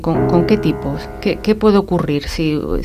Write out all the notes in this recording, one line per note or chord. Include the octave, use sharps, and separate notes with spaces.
C2 G#3